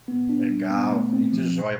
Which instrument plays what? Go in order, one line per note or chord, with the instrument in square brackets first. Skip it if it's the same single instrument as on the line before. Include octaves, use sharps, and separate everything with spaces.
[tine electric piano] B3
D4
G3
B3
A3
C4
F3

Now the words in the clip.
Legal, muito jóia.